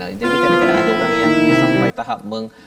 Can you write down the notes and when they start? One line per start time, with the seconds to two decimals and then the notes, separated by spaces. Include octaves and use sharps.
0.24 B3 F4
0.49 F3
0.61 E4
0.74 A2
0.99 A#3
1.23 D#3
1.49 C3
1.75 G3